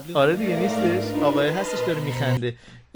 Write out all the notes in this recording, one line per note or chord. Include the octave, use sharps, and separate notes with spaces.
G#2 A3 A#4 D5 F5 A#5
D4 D#4 F4 A#4 B4
B4 D#5 A5 B5 C6 F6
B2 C5 A#5 B5 B6 C#7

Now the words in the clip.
آره. دیگه نیستش. آقای هستش داره میخنده.